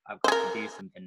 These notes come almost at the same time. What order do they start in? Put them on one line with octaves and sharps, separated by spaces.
C5 G#4 A#4